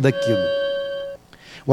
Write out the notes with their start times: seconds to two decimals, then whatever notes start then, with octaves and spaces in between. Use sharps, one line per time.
0.13 C#5 G6